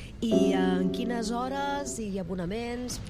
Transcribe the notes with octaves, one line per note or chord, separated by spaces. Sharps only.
F#3 C4 C#4 G4 E5